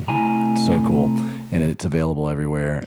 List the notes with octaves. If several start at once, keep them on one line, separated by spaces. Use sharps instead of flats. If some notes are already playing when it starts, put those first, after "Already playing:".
C3 A3 E4 D#5 G#5 A#5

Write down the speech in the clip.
Mm-hmm. So cool. And it's available everywhere.